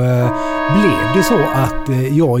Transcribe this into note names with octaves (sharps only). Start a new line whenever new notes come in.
D#4 E4 C#5